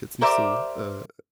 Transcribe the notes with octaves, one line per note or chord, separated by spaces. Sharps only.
G4 A#4 C5 D5 E5